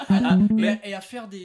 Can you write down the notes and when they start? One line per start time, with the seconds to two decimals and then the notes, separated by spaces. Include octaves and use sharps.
0.10 G3
0.20 B3
0.30 F#3
0.40 G#3
0.50 A3